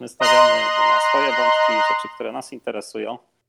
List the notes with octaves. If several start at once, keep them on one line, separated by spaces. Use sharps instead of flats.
D#5 A#5 C6 F#6